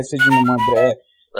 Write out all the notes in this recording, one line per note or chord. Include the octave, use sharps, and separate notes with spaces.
F#6
A#5
F6
B5
E5